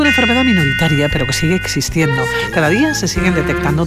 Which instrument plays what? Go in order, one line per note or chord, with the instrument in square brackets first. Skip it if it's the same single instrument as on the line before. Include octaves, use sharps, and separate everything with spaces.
[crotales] F#6 A#6 C7 D#7 F7
[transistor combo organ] A#4
G#5
F3